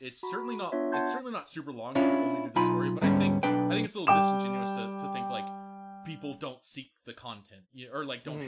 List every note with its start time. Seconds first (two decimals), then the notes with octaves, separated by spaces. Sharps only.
0.23 F#4 A#5 B5
0.72 B3 D4 F4 C#5 E5
0.92 F#5 A5 C6 G6 G#6
1.95 C#4 D4 E4 F4 C#5
2.56 B1 D#4 F4 G#5 B5
3.01 D2 G#2 G3 B3 C#4
3.43 B1 D4 B4 G5
4.07 G3 G5 D6 E7